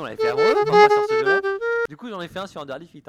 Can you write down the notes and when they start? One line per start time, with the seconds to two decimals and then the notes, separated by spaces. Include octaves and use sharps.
0.19 A4
0.33 G#4
0.36 A4
0.55 G#4
0.65 A4
0.71 G#4
0.89 G#4
1.08 A4
1.24 G4
1.43 G4
1.60 A#4